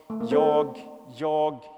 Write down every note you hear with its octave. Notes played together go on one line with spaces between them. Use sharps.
A3
A#3
C4 A4